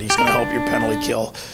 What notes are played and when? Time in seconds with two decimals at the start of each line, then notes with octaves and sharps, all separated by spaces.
0.10 G4
0.18 A#4
0.27 G4
0.39 D4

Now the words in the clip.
He's going to help your penalty kill.